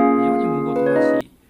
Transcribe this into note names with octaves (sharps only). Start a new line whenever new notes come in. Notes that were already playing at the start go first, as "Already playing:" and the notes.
Already playing: A#3 C#4 F4 G#4 F5
B4
C#5
D#4 D#5